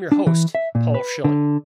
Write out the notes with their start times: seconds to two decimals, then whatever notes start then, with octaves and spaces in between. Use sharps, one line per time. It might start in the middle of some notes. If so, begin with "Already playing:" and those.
0.12 D4
0.27 E3
0.55 E5
0.75 A#2
0.94 B4
1.24 D3